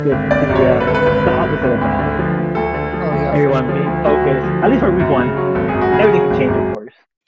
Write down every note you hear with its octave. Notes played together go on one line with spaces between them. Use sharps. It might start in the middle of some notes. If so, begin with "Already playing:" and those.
Already playing: D3
G#1
G#1 D5
F#2
C#5
D3
B4
G#1 A4
B4
G#1 B4
F#2
D3
G#1
D2
D3
F3
D2
D2 A4
D3
F3
D2
D2
D3
F3
D2
D2 F#4
D3
F3
D2
G#1
F#2
C#3
F#3
G#1 A4
G#4
F#2
F#4
C#3 G#4
F#3
G#1
F#2